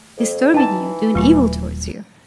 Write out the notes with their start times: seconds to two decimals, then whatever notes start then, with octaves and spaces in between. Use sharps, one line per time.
0.18 F2
0.54 E3 D#4 G5 A5
1.15 D#1 F#3 A3 F4 G#5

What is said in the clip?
disturbing you, doing evil towards you.